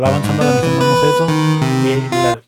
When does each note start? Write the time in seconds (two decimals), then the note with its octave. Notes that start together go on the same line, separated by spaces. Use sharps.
0.05 G2
0.24 G#2
0.41 B3
0.63 E3
0.81 B4
1.28 D#3
1.62 C3
2.12 F4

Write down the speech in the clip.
va avanzando la misión, vemos eso. Eh, la,